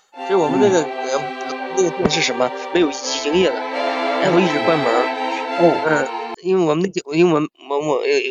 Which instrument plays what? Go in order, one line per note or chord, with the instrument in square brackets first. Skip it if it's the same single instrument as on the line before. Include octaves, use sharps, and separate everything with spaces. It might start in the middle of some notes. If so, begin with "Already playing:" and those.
[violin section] C4 G4 F5 A5
E5 G5
A#4 D5
C4 E4 A4
D5 F5
E5 G5
G5 A#5
F5 A5
A#3 F4 A4 G5 A#5